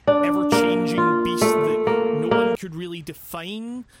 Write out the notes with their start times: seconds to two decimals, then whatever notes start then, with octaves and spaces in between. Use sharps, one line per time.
0.07 D4
0.52 A#3
0.98 F4
1.42 A3
1.87 A#3
2.31 A#3